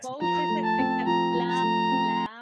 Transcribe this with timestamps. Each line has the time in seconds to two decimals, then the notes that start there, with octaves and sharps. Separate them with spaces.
0.21 F3 A#5
0.49 A3
0.64 A5
0.79 C4
1.06 F3 A#5
1.35 F3
1.50 A#5
1.63 A3
1.92 C4